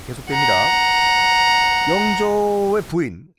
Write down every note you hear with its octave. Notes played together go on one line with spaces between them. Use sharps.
F#5 A#5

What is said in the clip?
계속됩니다. 영조의 부인,